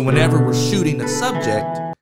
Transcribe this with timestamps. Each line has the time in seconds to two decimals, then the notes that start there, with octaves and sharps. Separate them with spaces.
0.07 B2 D3
1.02 A4 B4
1.35 E3